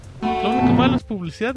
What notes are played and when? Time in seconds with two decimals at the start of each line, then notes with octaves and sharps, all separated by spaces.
0.22 A3 F#4 F#5 B5 D#7
0.59 A1 F2 C3 E3 B3 C4